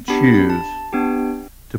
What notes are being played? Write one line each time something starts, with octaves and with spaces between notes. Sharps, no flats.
B3 D4 G4 B5
A5
B3 D4 G4 G5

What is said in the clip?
choose to